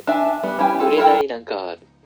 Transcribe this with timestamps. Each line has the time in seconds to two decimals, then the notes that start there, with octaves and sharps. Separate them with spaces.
0.07 D4 E5 G#5
0.43 G3 B3
0.59 C#4 E4 G4 G5 G#5
0.79 F4 A4
0.98 E4 F4 A4 A#4 G5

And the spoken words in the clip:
売れないなんか、